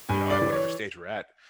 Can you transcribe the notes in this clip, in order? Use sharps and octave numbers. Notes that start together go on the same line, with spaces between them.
G2 G#5
D5
E3
C#5